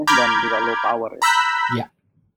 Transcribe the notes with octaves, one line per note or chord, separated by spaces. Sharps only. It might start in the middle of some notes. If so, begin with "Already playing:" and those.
A#5 B5 D6 F6 G6 G#6
A#5 B5 E6 F#6 G6 B6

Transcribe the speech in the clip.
dan juga low power ya. Ya.